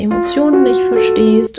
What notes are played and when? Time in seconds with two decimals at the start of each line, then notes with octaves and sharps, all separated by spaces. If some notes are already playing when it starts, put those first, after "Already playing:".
0.11 F4
0.53 F#4
0.96 A4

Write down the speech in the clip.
Emotionen nicht verstehst